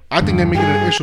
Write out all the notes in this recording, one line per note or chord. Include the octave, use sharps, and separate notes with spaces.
E2 G2 D3
G2 G#4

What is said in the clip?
I think they make it an issue